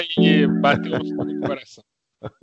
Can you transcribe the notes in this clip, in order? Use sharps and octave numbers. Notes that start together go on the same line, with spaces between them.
F3 A3 D4 F#4